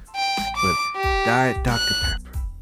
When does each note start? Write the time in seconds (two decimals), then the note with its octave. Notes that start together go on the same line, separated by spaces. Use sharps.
0.16 G5
0.57 D6
0.96 G4
1.73 F#6